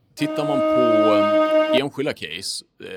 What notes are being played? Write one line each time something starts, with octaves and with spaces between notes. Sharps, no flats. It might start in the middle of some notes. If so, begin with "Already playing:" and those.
D#4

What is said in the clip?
Tittar man på enskilda case